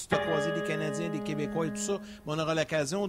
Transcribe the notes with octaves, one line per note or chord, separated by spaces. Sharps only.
G#3 G#4 D5 D6